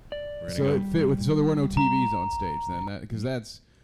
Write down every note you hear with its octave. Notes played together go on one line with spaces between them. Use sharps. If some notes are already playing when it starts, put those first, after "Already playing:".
D5
G3
A#5